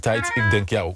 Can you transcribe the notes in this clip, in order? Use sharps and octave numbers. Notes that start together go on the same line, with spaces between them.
C#4
F4
A#4
E4